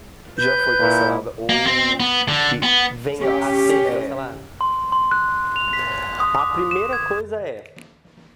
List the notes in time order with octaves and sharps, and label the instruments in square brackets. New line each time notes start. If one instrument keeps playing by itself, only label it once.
[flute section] B4 [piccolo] G6
[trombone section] A#2 E4 A#4
[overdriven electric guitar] A#3
C4
B3
D3
B3
[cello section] C#4 G4
[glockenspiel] C6
C6
F#6
F7
B6
D#6
D6
E7
G#6